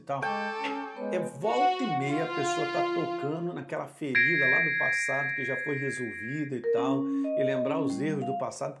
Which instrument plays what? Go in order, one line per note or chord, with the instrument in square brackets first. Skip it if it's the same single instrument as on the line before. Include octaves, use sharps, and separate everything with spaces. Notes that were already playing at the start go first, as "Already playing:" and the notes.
[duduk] G#3 [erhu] A4 [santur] G5 [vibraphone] C#6 D6
[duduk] C#4
[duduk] G#3 [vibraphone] B3 B4 C#5
[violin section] F#4
F4
[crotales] G#6 A#6 C7 D7
[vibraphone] A#4
C#4
D#5
C#4
G3
F5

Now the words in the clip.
tal? É volta e meia a pessoa está tocando naquela ferida lá do passado que já foi resolvida e tal, e lembrar os erros do passado